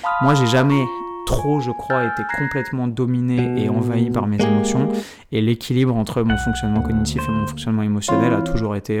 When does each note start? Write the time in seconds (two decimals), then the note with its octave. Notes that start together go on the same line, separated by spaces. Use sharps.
0.04 F5 A5 B5 C6 D#6 F6
0.70 F4 A#5 C#6
1.39 G#5
1.90 G#5 E6 F6 G6 A6
2.29 A#5 F#6 G#6 A#6 C7
3.39 B2
4.40 G#3 A#3 G4 G#4
6.30 B1 F#5
6.76 D2 A#3
7.19 C5
8.08 E3 C4 E4 F4 C#5